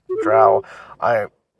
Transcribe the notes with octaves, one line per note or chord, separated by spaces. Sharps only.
F#4
A4
E4
G4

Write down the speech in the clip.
Drow. I